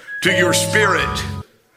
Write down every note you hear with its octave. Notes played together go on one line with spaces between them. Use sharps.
G#6
G#2 E3 C#5 D#5 A5
F#5 B5 D6 D#6
C#2 F#2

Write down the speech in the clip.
to your spirit.